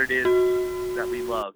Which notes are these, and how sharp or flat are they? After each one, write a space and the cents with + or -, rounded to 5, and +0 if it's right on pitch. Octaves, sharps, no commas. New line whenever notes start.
F#4 -15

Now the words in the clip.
it is that we love,